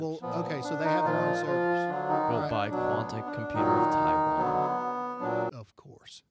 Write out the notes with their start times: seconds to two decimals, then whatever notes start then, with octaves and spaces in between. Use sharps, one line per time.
0.22 A#2 F3 B3
0.43 B3
0.64 D4
0.84 D#3 D#4
1.05 A#2 F3 F4
1.46 F3 F4
1.88 D3 F#3 D4
2.09 D#3 D#4
2.30 D4
2.51 D4
2.71 B2 F#3 D4
2.99 B3
3.26 D4
3.54 A#2 D#3 F#3 D#4
4.37 D3 F#3 B3
5.20 A#2 F#3 D4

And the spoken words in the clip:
Well, okay. So they have their own servers. All Built right. by Quanta Computer of Taiwan. Of course.